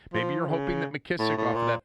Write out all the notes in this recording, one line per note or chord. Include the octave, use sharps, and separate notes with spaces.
F3
C#3
A2
A2
A#2